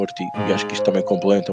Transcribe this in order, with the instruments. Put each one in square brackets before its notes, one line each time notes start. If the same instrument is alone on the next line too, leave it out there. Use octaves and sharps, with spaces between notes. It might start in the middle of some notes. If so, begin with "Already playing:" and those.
Already playing: [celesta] F5
G#5
[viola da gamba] G#2
[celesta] G#4
C5
F5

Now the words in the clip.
artigo, e acho que isto também complementa